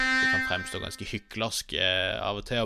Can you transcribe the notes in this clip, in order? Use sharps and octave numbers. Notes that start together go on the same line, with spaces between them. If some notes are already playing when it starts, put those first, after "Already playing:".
Already playing: C4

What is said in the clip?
det kan fremstå ganske hyklersk av og til